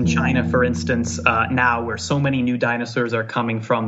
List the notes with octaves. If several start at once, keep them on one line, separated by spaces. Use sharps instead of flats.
F2 E3 A#3